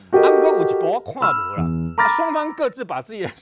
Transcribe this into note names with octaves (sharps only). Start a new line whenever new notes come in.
F#4 G4 A4 A#4 D#5
B5 E6 F6
E2
A#5 B5 D6 F6 A6 A#6